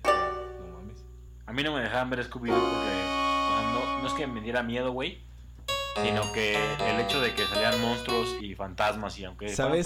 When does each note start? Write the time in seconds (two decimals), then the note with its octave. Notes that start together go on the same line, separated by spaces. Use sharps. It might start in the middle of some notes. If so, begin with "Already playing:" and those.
0.05 F#4 G4 D5
2.48 C#4 F4 F#4 A#4 D#5 F#5
3.10 C#6
5.69 C#5
5.96 G#2
6.23 A#5
6.54 D3
6.79 G2
7.10 G4
7.38 G4
7.55 D#4
7.72 B4
8.09 F#4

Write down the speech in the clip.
O sea, no mames. A mí no me dejaban ver Scooby-Doo porque, o sea, no, no es que me diera miedo, güey, sino que el hecho de que salían monstruos y fantasmas y aunque ¿Sabes?